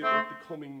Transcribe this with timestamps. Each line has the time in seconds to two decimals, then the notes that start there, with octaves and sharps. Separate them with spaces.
0.03 A3 C4